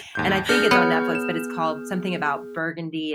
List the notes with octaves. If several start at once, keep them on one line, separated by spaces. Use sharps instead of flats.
D#2 G#2 G6
D4 G#4 F6 G6
B3 C#5
E7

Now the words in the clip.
and I think it's on Netflix, but it's called something about Burgundy.